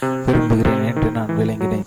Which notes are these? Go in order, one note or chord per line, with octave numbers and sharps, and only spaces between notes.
C3
D#3
C3
D#3
E3
F#3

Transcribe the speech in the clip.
விரும்புகிறேன் என்று நான் விளங்கினேன்.